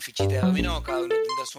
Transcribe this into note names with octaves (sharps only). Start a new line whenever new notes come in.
G2
F#3
A#1
F4
A4
C6